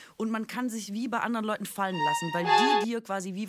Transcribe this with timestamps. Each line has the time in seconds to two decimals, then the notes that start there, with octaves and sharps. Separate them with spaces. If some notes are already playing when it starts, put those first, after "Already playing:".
1.93 A#5
2.44 F#4 G#4 G#5 A5